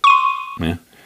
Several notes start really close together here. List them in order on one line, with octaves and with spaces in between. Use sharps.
C#6 D#7 C6